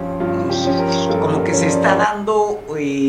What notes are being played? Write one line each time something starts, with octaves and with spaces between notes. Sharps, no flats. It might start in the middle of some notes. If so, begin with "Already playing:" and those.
Already playing: G2 F3 C#4 G4
G2 F4
G4
F3 C#4
A#4
G2 A4
A#4
F3 C#4
D5